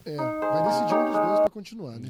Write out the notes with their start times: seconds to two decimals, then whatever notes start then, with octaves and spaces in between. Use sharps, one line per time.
0.18 D#4
0.42 G#4 C5
0.66 A#3
0.90 D#4 G4 C#5
1.14 G#3